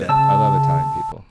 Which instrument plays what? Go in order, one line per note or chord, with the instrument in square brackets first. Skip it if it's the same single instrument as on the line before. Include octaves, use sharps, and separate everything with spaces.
[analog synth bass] C#3 [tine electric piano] A5 E6